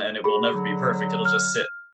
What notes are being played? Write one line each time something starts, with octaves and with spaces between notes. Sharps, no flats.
F#4 G#4 B5
D3 F#3
F6